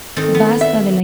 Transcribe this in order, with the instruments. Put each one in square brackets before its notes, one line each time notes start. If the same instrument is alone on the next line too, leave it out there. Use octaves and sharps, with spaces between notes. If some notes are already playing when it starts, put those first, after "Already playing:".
[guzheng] D#3 C4 A4
B3
[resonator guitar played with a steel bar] E5